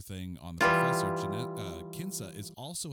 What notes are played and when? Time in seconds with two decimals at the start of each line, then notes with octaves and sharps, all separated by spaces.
0.61 E3 G3 F4